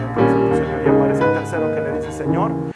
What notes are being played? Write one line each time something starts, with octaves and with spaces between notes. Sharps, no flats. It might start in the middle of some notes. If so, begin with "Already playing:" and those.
Already playing: A#1
A#2 G3 C#4
D#2
C#3 G#3 D#4
G#2 B4
D#3 A#3 D#4
D#2
C#3 E3